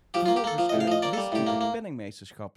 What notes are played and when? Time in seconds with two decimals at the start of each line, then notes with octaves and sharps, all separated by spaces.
0.14 F3 G4
0.26 F4
0.28 A#3
0.36 G4
0.44 A#3 A4
0.58 F3
0.69 D#5
0.72 A2
0.80 F5
0.87 F3 D#5
1.02 A#3 D5
1.13 A4
1.17 G3
1.32 A2 G4
1.47 A#3
1.61 A#3